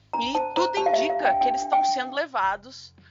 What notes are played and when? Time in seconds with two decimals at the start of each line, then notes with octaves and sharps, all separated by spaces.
0.13 D4 A#5
0.35 C5 A5
0.56 C5 A#5
0.77 G4 A5
0.86 F5
0.93 E5
0.99 G4
1.10 F5
1.20 D4 G5
1.41 D4 G5
1.62 D4
1.73 G5
1.84 D4